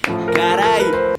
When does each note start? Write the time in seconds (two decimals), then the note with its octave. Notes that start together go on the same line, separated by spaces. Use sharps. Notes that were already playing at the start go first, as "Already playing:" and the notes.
0.06 A1 A2 F3
0.28 A#4
0.50 A4
0.65 A#4
0.79 B4
0.93 C5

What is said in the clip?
Caray.